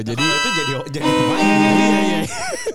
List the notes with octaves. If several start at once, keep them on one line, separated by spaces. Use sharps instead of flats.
B5 E6 G6
C4 D#4 B4
G#3 D#4 G4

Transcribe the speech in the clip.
Nah, Jadi kalau itu jadi jadi pemain kan. iya iya.